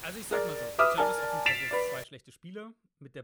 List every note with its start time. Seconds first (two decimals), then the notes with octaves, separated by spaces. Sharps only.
0.31 G#4 A#4 D5
0.78 B4 E5 D6 D#6 F6
0.98 A#4 D5 G#5 A5
1.46 A6 B6 C7 D7 E7 F7
1.71 B4 D5